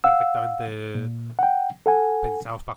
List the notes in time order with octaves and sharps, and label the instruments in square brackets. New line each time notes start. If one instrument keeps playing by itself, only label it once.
[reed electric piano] F5 F#5 E6
A#2
F#5 G5
A4 F#5 G#5